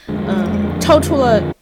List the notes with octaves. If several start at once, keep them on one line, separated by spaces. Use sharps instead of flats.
F2 D3 G#3
G#3
F2 D3 G#3
F2 D3
F2 D3 F3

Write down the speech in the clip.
嗯，超出了